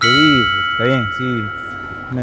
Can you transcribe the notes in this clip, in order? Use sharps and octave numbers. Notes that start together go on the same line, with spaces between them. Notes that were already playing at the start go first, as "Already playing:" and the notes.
E6 F6 B6 C#7 F#7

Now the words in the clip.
que vi. Está bien, sí, no